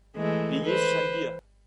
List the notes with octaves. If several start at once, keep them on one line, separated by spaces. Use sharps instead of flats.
E3 G#3 A3
B4 C5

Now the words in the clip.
Fordi Jesus han giver,